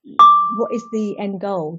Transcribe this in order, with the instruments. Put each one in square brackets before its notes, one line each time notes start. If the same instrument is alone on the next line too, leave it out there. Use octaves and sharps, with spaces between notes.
[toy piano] D6